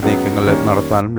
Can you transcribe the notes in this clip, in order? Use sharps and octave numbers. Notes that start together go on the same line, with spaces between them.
C#2 C#3 F#3 B3
D#3 G3 A#3 C#4